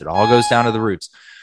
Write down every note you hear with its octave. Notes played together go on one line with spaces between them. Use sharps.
G#5